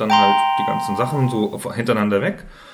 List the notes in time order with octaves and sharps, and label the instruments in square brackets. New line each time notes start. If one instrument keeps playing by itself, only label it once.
[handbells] G5 A#5 C6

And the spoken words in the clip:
dann halt die ganzen Sachen so hintereinander weg.